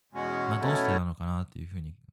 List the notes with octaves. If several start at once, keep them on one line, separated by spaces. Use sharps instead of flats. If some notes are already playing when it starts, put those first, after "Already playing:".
E2 B2 G#3 C#4 F#4
B2 F#3 A3 C#4 E4